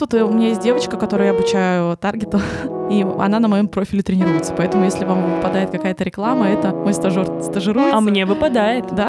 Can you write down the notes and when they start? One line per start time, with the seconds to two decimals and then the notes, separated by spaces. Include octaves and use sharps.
0.14 A#2 F#3 A#4
0.65 B4
1.15 A#4
2.18 G#2 E3
2.68 F#4
4.20 F#2 E3 E4
4.71 F#4
5.22 E4
5.73 D#4
6.23 E2 C#3 E3 D#4
7.76 C#4
8.27 A#2 F#3 D#4